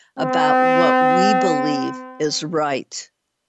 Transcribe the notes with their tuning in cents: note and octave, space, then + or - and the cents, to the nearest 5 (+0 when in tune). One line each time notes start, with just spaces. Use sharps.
C4 -35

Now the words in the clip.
about what we believe is right.